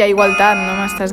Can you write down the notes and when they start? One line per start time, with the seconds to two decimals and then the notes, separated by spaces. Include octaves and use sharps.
0.18 D4 F4 F5 D#6 D#7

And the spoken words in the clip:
ha igualtat, no m'estàs